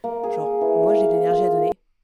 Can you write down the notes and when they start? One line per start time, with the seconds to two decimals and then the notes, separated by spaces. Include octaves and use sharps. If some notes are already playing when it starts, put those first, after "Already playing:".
0.04 A#3
0.23 G#4
0.61 E3
0.89 F5
1.31 F4